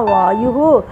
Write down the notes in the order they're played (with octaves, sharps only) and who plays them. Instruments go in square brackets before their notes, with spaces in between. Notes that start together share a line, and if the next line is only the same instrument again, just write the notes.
[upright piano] A5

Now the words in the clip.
वायुः